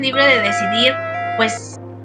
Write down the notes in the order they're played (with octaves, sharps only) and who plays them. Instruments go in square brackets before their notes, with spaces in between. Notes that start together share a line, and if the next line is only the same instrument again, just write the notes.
[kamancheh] E5 [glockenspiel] E6
[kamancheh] F5 [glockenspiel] G#6 B6 D7
[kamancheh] E5 [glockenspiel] F#6
[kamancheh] F5 [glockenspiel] B6 D7